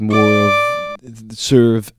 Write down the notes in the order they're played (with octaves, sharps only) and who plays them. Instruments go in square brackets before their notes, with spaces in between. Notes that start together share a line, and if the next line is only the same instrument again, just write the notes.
[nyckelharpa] D5 D6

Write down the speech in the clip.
more of serve